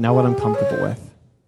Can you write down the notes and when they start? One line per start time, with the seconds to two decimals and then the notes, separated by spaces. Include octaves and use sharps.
0.08 G#4
0.23 G4
0.39 G#4
0.54 C#5
0.70 C5